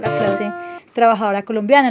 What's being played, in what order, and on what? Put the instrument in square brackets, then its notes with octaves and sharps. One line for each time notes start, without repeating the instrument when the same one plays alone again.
[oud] D3 [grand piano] F4
[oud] D#3 [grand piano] F4
[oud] G3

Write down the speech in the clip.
la clase trabajadora colombiana.